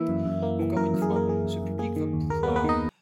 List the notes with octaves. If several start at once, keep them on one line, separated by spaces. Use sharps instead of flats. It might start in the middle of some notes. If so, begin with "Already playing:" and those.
Already playing: E3 A#3 E4 E5
F#2
F#2
A#3
E3
F#2 A#4
F#2
G#4
A#3
A#4
E3 G#4
F#2
F#2
A#3 G#4
D#3
D#2
D#2 A#4
B3 B4
A#3
B3 B4
D#3 D#4 D#5